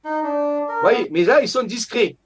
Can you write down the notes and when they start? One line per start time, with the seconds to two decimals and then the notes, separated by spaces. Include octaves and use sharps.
0.05 D#4
0.23 D4
0.69 A#4
0.87 B3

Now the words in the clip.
Vous voyez, mais là, ils sont discrets.